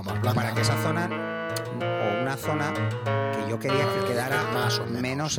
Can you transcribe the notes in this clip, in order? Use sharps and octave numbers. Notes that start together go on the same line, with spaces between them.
G#2
A2
A2 D#3
D#3
E3
A#2
B2
A#2 F3
G#2 D#3
A2
B2
A2 C#3
A2 G3
A#2
C3
C#3
D3
D#3 G#3
D#3 A3
C#3 G#3
A#2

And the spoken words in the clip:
o más blanda. para que ¿no? esa zona o una zona que yo quería que, quedara más o menos.